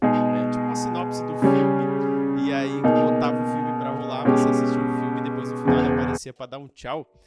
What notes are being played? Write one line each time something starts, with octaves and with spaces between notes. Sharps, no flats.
B2 G#3 D#4 G#4
C#3 G3 C#4
B2 A#3 D#4 G#4
B2 G#3 C#4 G4
E1 E2 C#3